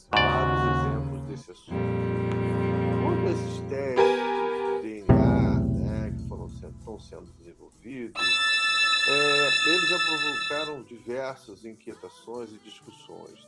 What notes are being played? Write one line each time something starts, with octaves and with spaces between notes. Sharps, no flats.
D#2 G#2 C#3 F#4 D5
F2 A#2 G3
B3 G4 A#4 G#5
B1 E2 A2 C3
E6 A6